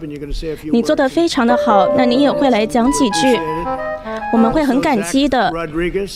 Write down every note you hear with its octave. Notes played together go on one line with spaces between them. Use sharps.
D5
C5
C4
E5
A#5
B5
G#5
E4
B5
C4
D#5
A3
G#5
C4